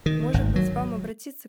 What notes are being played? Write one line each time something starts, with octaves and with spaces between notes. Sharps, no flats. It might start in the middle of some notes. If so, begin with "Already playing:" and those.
D#3
G#1
F#3